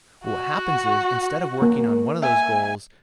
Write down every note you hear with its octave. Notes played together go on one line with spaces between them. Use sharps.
F#4
A#3
E5 G#5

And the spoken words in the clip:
Well, what happens is instead of working on one of those goals,